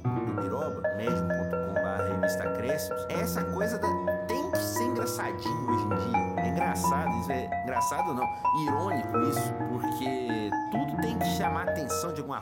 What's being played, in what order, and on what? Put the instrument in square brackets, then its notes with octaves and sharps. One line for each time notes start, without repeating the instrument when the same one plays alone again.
[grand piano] B2
A#2
G#2
[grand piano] F#2 [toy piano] B4
[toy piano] B4
D#5
[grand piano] F2 [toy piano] B4
[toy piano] D#5
B4
[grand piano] F#2 [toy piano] D#5
[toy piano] B4
[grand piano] F#2
[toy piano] D#5
[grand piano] F#2 [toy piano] B4
[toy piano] D#5
B4
[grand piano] F#2
[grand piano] F2 [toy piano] B4
[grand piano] F#2 [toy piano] B4
[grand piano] F#2 [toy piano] D#5
[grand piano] F#2 [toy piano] F4
[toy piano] D#5
F4
[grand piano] G#2 [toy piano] D#5
[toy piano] F4
[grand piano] A#2
[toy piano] B4
F4
[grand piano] A#2 [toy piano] F4
[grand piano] G#2 [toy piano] F4
[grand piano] F#2 [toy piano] B4
[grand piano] F#2 [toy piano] G#5
[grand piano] F2 [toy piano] F5
[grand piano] F#2 [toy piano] G#5
[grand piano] F2 [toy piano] B5
[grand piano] F#2 [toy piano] G#5
[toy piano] F5
F5
B5
G#5
G#5
B5
[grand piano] G#2 [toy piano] D#4
[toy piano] F5
[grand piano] A#2
[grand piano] G#2 [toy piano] A#4
[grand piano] A#2
[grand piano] B2 [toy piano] F5
[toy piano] D#4
D#4
F5
D#4
D#4
[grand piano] D3 [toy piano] F5
[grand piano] F2
[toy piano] D#4
[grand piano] F#2
[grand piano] F2 [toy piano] F5
[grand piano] F#2
[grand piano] F#2 [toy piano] G#5
[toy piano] D#5
A#4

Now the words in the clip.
grupo Biroba, medium.com.br revista Acréscimos, é essa coisa da tem que ser engraçadinho hoje em dia. É engraçado, isso é engraçado não, irônico isso, porque tudo tem que chamar atenção de alguma